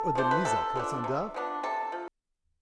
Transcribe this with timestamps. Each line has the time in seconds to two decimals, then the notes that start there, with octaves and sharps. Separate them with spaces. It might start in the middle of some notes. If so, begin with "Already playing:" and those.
Already playing: A4
0.15 F3 A3 D4 C5
0.31 B4
0.45 C3 A4
0.75 F3 B3 D4
1.04 C3
1.34 F3 B3 D4
1.63 C3 A4
1.92 F3